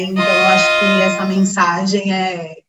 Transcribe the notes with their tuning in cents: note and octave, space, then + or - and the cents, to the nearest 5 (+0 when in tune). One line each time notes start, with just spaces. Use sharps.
F4 +0 D#5 +0